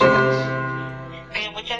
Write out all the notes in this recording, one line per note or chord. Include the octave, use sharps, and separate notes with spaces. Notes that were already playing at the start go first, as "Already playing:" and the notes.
C3 C5